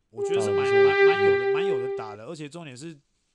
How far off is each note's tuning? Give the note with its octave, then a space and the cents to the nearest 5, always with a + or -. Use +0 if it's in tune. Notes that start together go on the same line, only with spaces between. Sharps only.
G4 +15